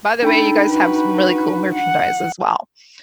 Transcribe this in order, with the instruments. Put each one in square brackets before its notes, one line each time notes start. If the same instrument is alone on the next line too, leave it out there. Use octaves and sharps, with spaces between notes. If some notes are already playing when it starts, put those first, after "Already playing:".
[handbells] D4 G5 B5 [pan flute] D#4 [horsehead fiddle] A4
[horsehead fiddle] F#4 B4
F#5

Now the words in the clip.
By the way, you guys have some really cool merchandise as well.